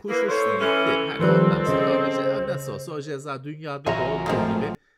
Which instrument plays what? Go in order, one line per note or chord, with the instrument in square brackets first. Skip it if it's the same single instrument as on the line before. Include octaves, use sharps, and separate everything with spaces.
[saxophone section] A#3 E4 [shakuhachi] B4
[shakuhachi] A4 [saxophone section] C5 C#5
[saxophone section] E3 C#4 [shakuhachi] A4
[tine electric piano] D#3 F3 G3 [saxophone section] C4 A4 [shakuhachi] B4
[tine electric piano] C#3 D#5 [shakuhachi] C5
[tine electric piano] A1 A#5 [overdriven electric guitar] F#3 G#5 [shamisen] F4 C#5 E5
[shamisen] D#3 A#3 C4 [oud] F3 A3